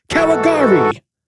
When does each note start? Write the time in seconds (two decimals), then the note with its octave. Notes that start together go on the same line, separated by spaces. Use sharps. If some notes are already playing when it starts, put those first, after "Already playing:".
0.12 G#2 E3 F#4 A4
0.51 G#4
0.59 F#4 A4